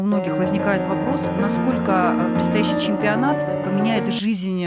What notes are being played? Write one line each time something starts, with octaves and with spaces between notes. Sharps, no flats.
F#3
D#3
F2
F2
F#3
D#3
F2
F2
A#3
F3
F2
D#4
A#3
F3
F2
D#4
D4
F#3
D3
F#4
D4
F#3
D3
F#4
A#3